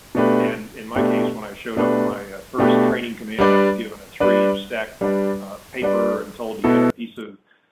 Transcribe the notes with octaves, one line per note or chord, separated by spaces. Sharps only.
B2 A3 D4 G4 B4
B2 A3 D4 G4 B4
B2 A3 D4 G4 B4
B2 A3 D4 G4 B4
G3 D4 B4 D5
G3 D4 B4 D5
G3 D4 B4 D5
G3 D4 B4 D5
B2 B3 E4 A4